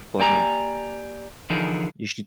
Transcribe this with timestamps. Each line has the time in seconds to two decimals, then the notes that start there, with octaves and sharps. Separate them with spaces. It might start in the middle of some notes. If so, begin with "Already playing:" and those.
0.19 A#3 G4 D5 G#5 A#5
1.50 D3 E3 F3 D#4 G#4 A#4